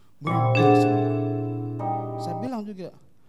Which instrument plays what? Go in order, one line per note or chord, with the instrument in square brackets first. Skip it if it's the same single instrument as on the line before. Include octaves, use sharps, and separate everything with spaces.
[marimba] A#2 [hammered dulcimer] G3 C4 E4
[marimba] D4 G#4 A4 [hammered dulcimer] F#5
[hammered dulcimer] G3 D#4